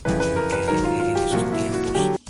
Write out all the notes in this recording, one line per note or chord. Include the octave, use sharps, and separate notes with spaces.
F2 C#3 E3 B4
B4
A#4
B4
G#2 D#3 F#3 A#4
F4
F4
G4
C2 A#2 F3 F#4
E4
F#4
D3 F#3 G4